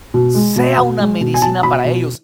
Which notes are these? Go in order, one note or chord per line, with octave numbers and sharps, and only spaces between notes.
B2
G#3
B2
B2
G#3
B2
G#5
B2 A5
B2 B5
B2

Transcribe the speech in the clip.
sea una medicina para ellos.